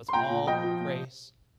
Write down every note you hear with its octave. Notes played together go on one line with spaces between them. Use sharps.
C6
A#2 G5 A#5
A#2
F3 D#5 G5
F3
A#2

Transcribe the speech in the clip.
It's all grace.